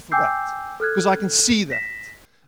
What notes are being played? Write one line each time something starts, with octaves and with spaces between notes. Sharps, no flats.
G5 G#5 D6 E6 G6 C7
A4 F6 F#6 G#6
A#6 B6 E7